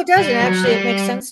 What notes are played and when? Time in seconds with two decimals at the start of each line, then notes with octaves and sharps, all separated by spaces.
0.17 G3
0.40 F#3
0.64 G3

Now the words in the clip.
it doesn't. Actually, it makes sense